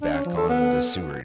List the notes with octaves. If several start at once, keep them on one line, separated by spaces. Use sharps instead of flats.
D4
C#4
F3
A4
B3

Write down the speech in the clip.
back on the sewer